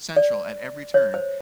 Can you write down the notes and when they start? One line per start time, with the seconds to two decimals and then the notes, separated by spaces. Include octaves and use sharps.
0.16 D5
0.94 C#5
1.14 C5